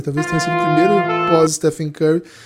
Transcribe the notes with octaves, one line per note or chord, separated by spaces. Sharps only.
A2 E3 F4
A4